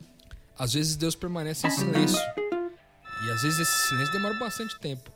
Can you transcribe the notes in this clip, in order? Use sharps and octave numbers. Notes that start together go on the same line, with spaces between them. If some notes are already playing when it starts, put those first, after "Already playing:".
C#4 D#5 G#5 A5 B5
C#3 G3 G4
F#3 G3 B3 D#4 F4 F#4
D#5 F5
G#4
F4
E6 A6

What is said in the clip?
Às vezes Deus permanece em silêncio. E às vezes esse silêncio demora bastante tempo.